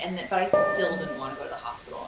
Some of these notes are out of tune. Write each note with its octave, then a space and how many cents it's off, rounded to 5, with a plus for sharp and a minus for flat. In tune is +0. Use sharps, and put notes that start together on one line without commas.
D5 +30